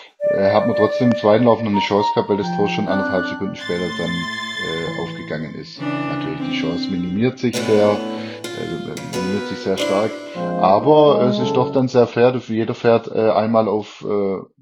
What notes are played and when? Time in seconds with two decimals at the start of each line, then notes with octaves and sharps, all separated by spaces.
0.20 D5
1.74 A#5
2.42 F3 G5
2.87 C4 D4 F#6
3.60 A2 C6 A6
4.87 E3
5.77 C#3 E3 D4
6.38 C4
7.53 A2 E3 F#3 A3 B3 D4
8.44 F4
8.97 C#3
9.13 B3 F#4 A#4 B4
9.78 C4 D4 E4
10.34 A#1 F3 G#3 C4 C5
10.75 D#4
11.07 G#3
11.37 F#1 F#2 C#3 A4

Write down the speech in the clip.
hat man trotzdem im zweiten Lauf noch eine Chance gehabt, weil das Tor schon anderthalb Sekunden später dann äh, aufgegangen ist. Natürlich, die Chance minimiert sich sehr, also minimiert sich sehr stark, aber es ist doch dann sehr fair, jeder fährt äh, einmal auf äh,